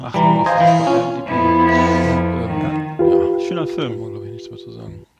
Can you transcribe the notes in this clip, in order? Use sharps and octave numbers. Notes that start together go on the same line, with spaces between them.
E3 G3 A#5
C5 D#5 F5 G#5
E3
C#4 F4
F2 B3 E4
D#3
F4 G4 B4